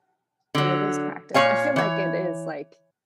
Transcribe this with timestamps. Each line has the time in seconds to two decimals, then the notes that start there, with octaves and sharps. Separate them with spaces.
0.55 D3 F#3
1.34 A#2 E3 C#5 F5 G#5
1.76 E3 C#5